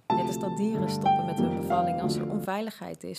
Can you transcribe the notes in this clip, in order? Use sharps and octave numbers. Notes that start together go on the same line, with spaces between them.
D2 C3 F3 A3 A5
G2 D3 A3
G5
F1 F2 D#3 G3 A#3
F5
D2 D3 F3 A3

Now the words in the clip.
Net als dat dieren stoppen met hun bevalling als er onveiligheid is.